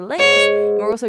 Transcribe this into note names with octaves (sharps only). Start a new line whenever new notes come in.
G#2 C#5